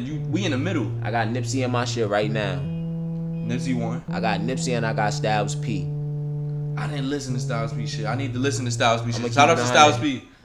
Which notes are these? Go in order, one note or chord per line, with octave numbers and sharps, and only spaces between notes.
D3
A#2
A2
A#2
C#3
C#3
E3
E3
F3
E3
E3
D3
C#3
D3
D3
D3
A#2
A#2
A#2